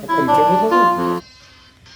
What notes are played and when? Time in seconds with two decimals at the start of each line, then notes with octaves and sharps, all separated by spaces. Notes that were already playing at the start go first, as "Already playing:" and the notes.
0.09 E4
0.28 D4
0.71 F4
0.97 F2